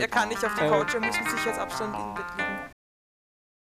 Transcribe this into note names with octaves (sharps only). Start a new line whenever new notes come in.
G#2
G3
G#3
G#2 B3
C4
F3
D4
G#2 G4
F4
D#3 G3 D#4
D#4
F2
C3 F3
G#2
F3
F2 D4